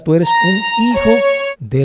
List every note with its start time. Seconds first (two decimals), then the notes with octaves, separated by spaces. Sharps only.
0.23 A#5
0.93 C#5